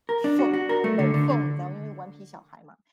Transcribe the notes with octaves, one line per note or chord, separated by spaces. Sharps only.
A#4
D4
F#4
F#4
A#4
A3
D3
D3
D3